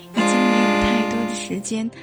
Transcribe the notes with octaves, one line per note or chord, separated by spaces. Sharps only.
G#3 D4 F4